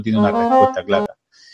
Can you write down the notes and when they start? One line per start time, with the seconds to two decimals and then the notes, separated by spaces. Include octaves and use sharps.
0.16 G#3
0.32 A#3
0.49 C4
0.91 G#3